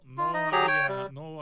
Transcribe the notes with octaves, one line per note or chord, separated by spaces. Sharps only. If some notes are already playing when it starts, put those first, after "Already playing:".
F4
D#4 D#5
F#3 G4 G#4 A#5
C#5 G5
G3